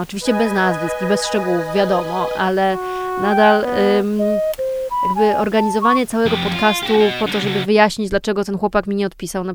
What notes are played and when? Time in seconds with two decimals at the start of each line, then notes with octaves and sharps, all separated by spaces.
0.20 B4 D#5 G#5
2.71 F#4
3.30 G5
3.63 B3
4.19 D#5
4.58 C5
4.90 B5
5.16 G#5
5.57 A5
5.81 C#6
6.26 F2 G4
6.53 F4
6.83 F#4 G4
6.98 F#4 D#5
7.27 D3 G3
7.43 C#3 F#4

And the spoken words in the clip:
Oczywiście bez nazwisk i bez szczegółów, wiadomo, ale nadal. Jakby organizowanie całego podcastu po to, żeby wyjaśnić, dlaczego ten chłopak mi nie odpisał na